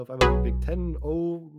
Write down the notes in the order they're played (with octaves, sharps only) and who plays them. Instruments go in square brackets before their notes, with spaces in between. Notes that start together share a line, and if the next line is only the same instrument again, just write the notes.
[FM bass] B1 [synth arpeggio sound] F#3 G#4 B4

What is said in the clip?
auf einmal die Big Ten, oh,